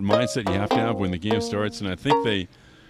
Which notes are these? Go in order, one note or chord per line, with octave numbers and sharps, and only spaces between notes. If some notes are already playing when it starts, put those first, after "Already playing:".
C#5 D#5
E3 F3
D#3 F3 C4
A#3
C#4 A#4 A#5